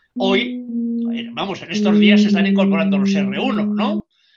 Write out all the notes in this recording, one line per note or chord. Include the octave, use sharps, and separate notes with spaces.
B3
A#3
G#3
G3
G3
G#3